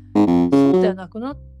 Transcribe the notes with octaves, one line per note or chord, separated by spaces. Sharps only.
G#2
F2
C#3
F#3